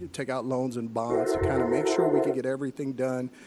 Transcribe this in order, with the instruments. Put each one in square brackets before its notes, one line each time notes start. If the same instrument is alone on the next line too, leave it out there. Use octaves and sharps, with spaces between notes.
[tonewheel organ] E4 F#4 A4 A#4 C5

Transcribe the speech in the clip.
take out loans and bonds to kind of make sure we could get everything done,